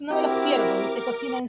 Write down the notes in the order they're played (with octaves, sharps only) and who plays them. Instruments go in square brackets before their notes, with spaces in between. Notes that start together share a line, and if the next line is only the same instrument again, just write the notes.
[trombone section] C4 E4 F#4 [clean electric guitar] G4 [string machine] A#4 D6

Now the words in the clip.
no me los pierdo. Dice Cocina en